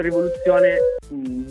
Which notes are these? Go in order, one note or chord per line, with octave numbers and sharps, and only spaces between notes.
C5
C#5
B4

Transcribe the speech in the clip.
Rivoluzione mh,